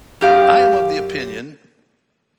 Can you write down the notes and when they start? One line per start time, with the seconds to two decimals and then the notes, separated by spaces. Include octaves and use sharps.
0.21 F#2 G4 F5